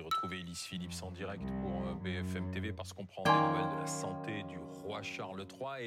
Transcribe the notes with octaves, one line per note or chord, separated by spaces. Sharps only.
E6
F2
C2
F#2
F#2 D#3 A#3 D5 G5 G#5 C6 G#6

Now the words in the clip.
Retrouver Elise Phillips en direct pour euh, BFM TV parce qu'on prend des nouvelles de la santé du roi Charles III